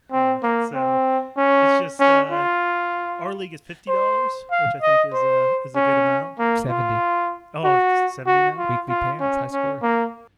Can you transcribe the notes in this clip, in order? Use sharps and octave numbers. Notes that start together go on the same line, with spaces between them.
C4
A#3
C4
C#4
C#4
F4
C5
F5
D#5
C5
C#4
A#3
F4
F#4
F#4
F4
F4
C#4
C#4
A#3